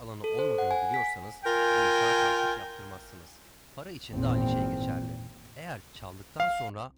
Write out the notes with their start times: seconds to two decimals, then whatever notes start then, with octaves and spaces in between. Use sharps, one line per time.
0.24 A4
0.39 C5
0.58 F#5
0.71 G#5
0.94 B6
1.45 F4 A#4 G5 G#5
4.12 G#1 E2 A#2 C4
6.40 F5